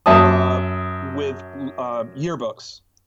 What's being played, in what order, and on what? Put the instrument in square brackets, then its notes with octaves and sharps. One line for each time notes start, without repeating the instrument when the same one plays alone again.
[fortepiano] F#2 E5 A5 D#6